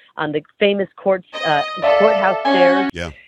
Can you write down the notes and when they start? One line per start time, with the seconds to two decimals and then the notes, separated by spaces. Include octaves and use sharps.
1.34 D#5
1.82 A4 D5 E5 F5
2.45 C#4 F#4 G#5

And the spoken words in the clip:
on the famous courts uh, courthouse stairs. Yeah.